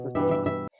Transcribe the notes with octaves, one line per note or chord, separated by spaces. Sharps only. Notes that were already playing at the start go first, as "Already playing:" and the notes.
Already playing: B2
G2 E3 G3 E5
E5
E5